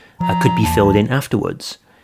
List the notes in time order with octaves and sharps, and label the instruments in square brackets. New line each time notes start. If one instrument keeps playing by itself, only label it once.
[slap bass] F3 [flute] A#5
[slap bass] E2 A#3 [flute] A5
[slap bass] D2 F3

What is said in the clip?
uh, could be filled in afterwards.